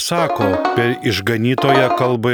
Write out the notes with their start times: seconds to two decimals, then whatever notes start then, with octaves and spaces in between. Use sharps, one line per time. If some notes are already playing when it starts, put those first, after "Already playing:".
0.18 C#5
0.29 F4
0.41 C#4
0.53 D#4
0.65 F#4
1.58 F4
1.69 F4
1.75 D#4
1.90 F4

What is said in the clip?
sako, per išganytoje kalba